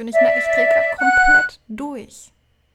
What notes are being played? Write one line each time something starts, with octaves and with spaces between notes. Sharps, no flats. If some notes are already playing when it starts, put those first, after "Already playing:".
D5 E5
F#5 F#6